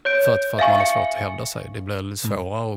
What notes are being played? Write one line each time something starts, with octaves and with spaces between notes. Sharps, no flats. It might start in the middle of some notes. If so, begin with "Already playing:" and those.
C#5 G6 D7
E5 F5 G#5 C#6
C#7